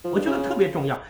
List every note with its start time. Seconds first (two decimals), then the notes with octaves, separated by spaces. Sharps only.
0.04 F3
0.15 G2
0.26 C#3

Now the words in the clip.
我觉得特别重要。